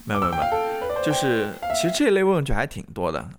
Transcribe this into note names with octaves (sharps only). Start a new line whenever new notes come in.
D6
E6
G5
F5
A4
B4
D5
C5
G5
F5
E5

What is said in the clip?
没有没有没有，就是其实这类问题还挺多的。